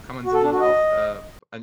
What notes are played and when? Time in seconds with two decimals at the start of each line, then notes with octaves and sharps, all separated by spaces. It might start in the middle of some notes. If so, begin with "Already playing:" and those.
0.25 F#4
0.34 A4
0.42 D4
0.51 F#4
0.60 D#5